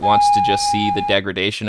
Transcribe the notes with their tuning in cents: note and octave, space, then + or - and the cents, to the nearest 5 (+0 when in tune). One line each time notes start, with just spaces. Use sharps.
G#5 -25